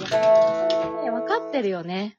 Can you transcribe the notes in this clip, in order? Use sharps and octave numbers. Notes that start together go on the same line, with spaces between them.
E3 A3